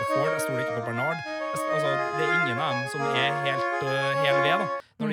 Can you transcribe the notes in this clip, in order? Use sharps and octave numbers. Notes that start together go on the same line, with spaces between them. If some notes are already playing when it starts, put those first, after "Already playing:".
Already playing: C#5
D#4
A#4
D#4
A#4
A#3
F4
F5
G#5
D#4
C#5
D#4
D#5
F4
G#4
F4
F5
F4
C#5
G#5
G#4
A#3
F4
C#5
C#5
F4
G#4
G#5
C#5
C#4
F4
C#4
C#5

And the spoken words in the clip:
på Ford, jeg stoler ikke på Bernard. Jeg, altså, det er ingen av dem som er helt uh, hel ved da, når